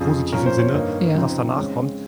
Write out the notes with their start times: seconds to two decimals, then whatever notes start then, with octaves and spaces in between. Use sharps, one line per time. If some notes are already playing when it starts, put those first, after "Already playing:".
Already playing: F2 C#3 F3 G#4
0.33 A#2 F3 A#3 C#4 A#4
0.46 C5
0.59 C#5
0.73 G2 D#3 A#3 D#4
1.15 C#3 F3 C4 D#4
1.56 C#3 G#3 C4 C#5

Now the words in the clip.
positiven Sinne, ja. was danach kommt.